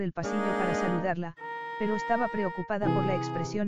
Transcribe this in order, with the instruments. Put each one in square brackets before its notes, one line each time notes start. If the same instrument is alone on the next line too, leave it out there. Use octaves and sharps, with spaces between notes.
[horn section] G#3 A#3 D4 D#4 G#4
[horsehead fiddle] A#4
[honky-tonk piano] C3 E3 [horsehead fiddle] G#4